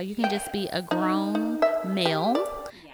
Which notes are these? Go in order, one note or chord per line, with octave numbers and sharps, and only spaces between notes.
G5
D#4
D#4
E5
G4
D5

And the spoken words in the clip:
You can yes. just be a grown male yes.